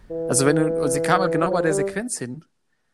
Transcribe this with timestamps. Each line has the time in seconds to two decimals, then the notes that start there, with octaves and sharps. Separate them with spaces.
0.10 E3
1.41 F#3
1.50 F3
1.69 G3